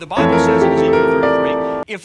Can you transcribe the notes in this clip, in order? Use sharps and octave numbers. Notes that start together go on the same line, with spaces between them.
F2 E3 A3 C#5
A#4
A4
G4
A4
A4
A#4
A#4
D5